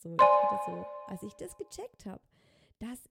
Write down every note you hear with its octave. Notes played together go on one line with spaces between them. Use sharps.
C5 D5 G#5 C6